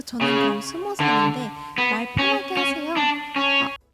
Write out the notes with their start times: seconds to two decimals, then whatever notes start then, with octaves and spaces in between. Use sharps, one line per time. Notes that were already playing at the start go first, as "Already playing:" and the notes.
0.21 C#3
1.00 D3
1.78 B3
2.19 C#4
2.57 C#4
2.97 D4
3.36 C#4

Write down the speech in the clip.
저는 그럼 20살인데 말 편하게 하세요. 아,